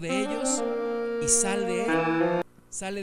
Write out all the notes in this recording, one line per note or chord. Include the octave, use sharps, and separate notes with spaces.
C4
D4
C4
A#3
E3
F3